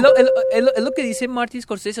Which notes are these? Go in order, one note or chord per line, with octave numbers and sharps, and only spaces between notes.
C5